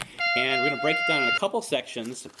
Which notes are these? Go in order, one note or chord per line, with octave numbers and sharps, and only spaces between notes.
F5
F5
F5